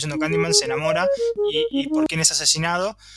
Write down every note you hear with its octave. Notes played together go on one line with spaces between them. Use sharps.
D#4
G#4
G#4
A#4
D#5
C#5
A#4
G#4
A#4
C#4
C#4
D#4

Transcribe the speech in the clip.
siendo Candyman, se enamora y, por quién es asesinado.